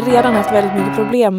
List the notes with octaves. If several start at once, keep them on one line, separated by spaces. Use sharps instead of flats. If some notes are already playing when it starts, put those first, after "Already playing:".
Already playing: C#3 C#6
C#2
D#5
E5
C#2 D#5
F#5
C#2
C#3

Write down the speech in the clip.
redan haft väldigt mycket problem